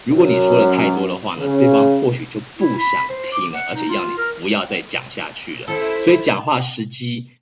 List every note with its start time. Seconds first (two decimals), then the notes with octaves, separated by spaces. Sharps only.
0.10 F#2
1.38 C#3
2.58 E4
2.77 B5
3.10 C5
3.32 D6
3.54 F#5
3.75 D#4
3.89 F4
4.18 A#4
5.68 E4 A4 C5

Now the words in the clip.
如果你说的太多的话呢，对方或许就不想听了，而且要你不要再讲下去了。所以讲话时机。